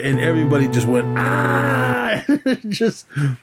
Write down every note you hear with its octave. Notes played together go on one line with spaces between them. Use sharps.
B2 A4